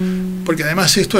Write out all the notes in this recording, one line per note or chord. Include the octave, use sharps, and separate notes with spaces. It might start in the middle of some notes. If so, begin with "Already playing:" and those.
Already playing: F#3